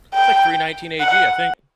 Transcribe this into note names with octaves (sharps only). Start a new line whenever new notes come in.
G5
F#5